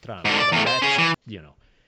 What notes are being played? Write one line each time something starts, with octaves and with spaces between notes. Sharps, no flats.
G#2 D3
D5
E2 A3
C5
C#4 G#4
E3